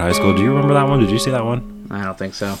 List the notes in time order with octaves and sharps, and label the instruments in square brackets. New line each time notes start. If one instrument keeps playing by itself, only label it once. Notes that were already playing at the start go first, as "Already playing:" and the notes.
[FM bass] G#3 [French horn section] G4 [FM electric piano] C#5 C#6 D6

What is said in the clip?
high school. Do you remember that one? Did you see that one? I don't think so.